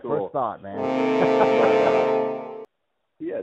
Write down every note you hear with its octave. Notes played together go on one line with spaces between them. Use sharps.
C3 D#3 A#3 C4 A4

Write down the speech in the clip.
cool. first thought, man. but uh yeah